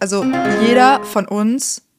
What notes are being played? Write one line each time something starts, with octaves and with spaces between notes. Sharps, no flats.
C4
F4
G#3